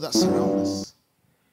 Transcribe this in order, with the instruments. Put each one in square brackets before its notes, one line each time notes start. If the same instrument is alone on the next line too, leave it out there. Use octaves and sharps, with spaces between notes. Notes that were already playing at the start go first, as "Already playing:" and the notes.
[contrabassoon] A2
F#3
G2